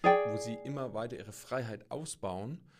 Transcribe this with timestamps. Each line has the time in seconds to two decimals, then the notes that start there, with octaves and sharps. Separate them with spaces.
0.04 G#4 D5 G5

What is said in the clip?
wo sie immer weiter ihre Freiheit ausbauen